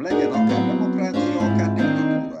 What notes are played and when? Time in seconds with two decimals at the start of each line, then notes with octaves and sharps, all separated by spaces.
0.10 D4 D#4 F#4 G#4 A#4
0.33 A2 F5
0.49 F#3 B3 C4
1.14 C#4 D4 F4 C5
1.40 G#2 C4 E4 F4
1.78 D#3 A#3 C4 D4 D#4 D#5